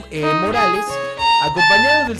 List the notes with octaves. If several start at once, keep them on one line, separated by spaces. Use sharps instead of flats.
D#4
G#4
C#5
A#5
A5